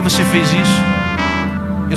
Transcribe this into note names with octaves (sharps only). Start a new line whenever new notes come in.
A3 C4
F4
F#2 E4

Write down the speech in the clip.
você fez isso? Eu